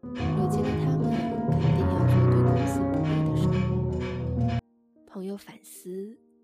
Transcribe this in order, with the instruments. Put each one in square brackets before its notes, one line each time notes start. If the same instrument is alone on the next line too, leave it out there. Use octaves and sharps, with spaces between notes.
[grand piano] B3
G#1
G#2
G#3
G#1
C#3
A#3
E4
A#3
F#1
F#1
F#2
B1
F#3
B3
C#3
C#4
C#4
D#3
D#3
E1
F#3
F#3
F#3
B2
B2
E2
A#2